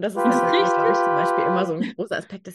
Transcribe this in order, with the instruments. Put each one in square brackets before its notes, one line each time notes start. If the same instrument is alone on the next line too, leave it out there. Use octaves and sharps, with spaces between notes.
[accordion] F4 G4 B4